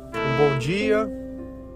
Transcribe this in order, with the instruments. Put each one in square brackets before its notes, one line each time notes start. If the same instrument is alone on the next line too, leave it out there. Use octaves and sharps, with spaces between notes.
[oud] D#3 A3 [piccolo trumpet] E4